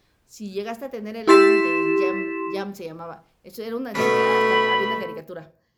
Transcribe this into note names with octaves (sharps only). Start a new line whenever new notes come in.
E4 G4 C6 A6 B6 E7
B2 A3 C#4 B5